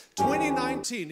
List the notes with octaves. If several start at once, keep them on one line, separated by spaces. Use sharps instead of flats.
D2 E3 C#4 G4 G#5